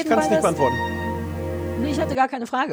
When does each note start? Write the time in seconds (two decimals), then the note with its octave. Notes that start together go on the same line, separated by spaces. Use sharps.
0.10 F2 D#3 A#3 G5
0.57 A#5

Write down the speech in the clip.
Ich kann es nicht beantworten. Nee, Ich hatte gar keine Frage.